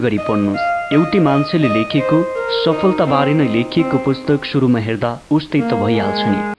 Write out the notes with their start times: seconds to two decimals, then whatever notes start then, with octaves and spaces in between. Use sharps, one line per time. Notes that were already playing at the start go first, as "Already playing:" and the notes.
0.18 D#5
0.54 F5
0.91 D#5
1.27 D#5
1.63 D#5
1.98 C5
2.35 A#4
2.71 D#4
3.07 C4
3.43 D#4
3.78 C4
5.59 A#3
5.95 G#3